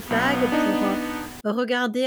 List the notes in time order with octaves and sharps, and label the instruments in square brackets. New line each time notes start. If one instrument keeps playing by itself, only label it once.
[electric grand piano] B1 [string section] B3
[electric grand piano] D4 D#4